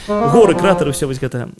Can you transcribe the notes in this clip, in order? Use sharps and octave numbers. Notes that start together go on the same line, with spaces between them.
G#3
A#3
B3
G3
F3